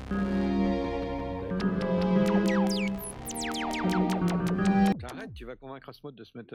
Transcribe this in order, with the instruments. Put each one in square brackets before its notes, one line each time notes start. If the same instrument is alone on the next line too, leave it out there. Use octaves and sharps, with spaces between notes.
[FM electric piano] G3 [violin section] C#4 F4 A#4
[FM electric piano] F#3
[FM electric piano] G3 [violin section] E4 G#4 C5
[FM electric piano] F#3
F#3
G3
G3
[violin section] A#3 D#4 G4
[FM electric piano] F#3
F3
F#3
[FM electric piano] G3 [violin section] G4 B4 D#5 G5